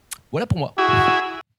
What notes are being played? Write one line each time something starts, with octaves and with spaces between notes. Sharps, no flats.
E4 F#4 G#4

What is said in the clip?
Voilà pour moi.